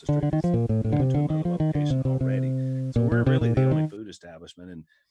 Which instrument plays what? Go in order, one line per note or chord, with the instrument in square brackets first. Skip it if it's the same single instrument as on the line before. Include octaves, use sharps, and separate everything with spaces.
[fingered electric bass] D3
D3
D#3
F3
A#2
A2
A2
D3
C3
D3
D#3
F3
D#3
D3
C3
C3
C3
A#2
A#2
C3
A#2
C3
D#3